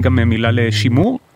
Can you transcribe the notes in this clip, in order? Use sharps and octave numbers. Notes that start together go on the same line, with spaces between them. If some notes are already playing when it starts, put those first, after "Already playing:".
Already playing: F#2
G#2